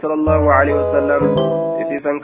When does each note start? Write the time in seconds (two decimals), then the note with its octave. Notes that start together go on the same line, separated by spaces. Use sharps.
0.27 F2 D4
0.68 G#3 B4
1.21 G#2 D#3 G#3 C#4 B4
1.36 D#3 E3 G4 C5
1.51 B4